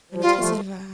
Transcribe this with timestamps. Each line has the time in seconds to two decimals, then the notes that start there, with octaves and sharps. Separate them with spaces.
0.12 F3
0.21 G3 F4
0.38 F3 A3